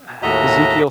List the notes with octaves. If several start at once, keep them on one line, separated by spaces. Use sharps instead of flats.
D#2 A2 F#4 D#5 E5 A#5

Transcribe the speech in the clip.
uh, Ezekiel